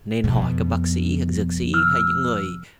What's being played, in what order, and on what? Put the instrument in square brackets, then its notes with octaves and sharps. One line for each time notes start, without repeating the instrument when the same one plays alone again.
[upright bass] F2 B2
[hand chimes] E6 F6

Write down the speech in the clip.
nên hỏi các bác sĩ hoặc dược sĩ hay những người